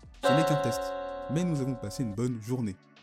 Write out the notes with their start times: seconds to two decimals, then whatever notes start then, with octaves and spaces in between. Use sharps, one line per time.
0.23 C#4 F#4 C5 C#5 E5 A#5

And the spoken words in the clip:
Ce n'est qu'un test, mais nous avons passé une bonne journée.